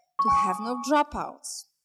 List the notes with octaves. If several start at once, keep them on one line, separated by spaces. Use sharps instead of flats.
C#6
G#5
D#6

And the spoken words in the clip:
to have no dropouts